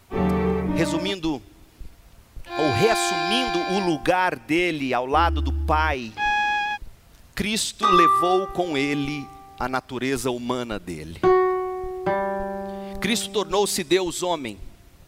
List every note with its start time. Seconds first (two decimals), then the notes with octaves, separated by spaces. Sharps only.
0.13 D#2 C#3 F#3 G4 A4
0.67 D4 D#4
2.50 F4 G5
5.12 D2 E4
6.19 G#5
7.83 G4 D6 D#6
11.23 F#4
12.06 G3